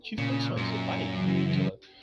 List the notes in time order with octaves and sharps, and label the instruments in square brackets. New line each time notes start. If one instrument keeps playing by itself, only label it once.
[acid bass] A#2 [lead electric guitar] C#3
[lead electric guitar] F#2
[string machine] C#3 E3 F#3